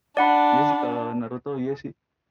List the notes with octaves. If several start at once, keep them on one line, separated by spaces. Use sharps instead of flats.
D4 D5 F#5 B5